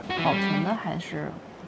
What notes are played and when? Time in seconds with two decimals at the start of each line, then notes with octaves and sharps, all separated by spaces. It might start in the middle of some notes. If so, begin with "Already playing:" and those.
0.10 F#4
0.18 E3
0.25 C#4
0.33 G3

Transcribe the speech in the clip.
保存的还是